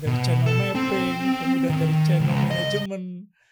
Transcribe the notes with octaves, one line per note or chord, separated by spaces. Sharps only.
B2
A4
C4
D#3
C#2
D#5